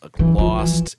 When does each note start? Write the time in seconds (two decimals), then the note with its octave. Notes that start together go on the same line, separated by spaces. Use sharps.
0.19 E3
0.38 F3
0.58 E3